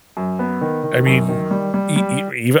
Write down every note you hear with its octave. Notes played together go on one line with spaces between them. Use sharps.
F#2
B3
D#3
D#3
F#2
D#3
G3
G3
G3